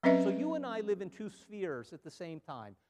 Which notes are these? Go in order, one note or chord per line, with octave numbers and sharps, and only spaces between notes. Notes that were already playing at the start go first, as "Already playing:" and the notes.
F#3 C4 C#4 B4 D#5 E5